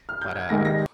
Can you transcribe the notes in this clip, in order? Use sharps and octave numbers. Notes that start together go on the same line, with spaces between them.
F6
G6
G#6
G#2 D#3 G3 A#6
A#6